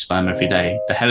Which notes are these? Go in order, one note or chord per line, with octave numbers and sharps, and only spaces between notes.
C3 D#3 C5 D#5